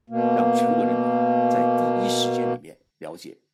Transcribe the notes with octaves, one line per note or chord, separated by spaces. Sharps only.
B2 A#3